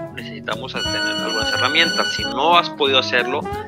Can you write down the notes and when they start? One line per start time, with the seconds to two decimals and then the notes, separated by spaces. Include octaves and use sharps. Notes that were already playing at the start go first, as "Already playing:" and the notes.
0.77 F#6
1.26 F#6
1.76 F#6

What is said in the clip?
necesitamos tener algunas herramientas. Si no has podido hacerlo,